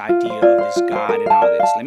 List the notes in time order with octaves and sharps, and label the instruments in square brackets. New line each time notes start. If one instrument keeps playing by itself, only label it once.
[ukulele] F4
C5 F5
[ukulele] F4 [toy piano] D5
[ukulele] C5 F5
F4
C5 F5
[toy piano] A4 [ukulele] A#4
[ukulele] F5 A5
[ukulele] A#4 [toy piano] D5
[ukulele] F5 A5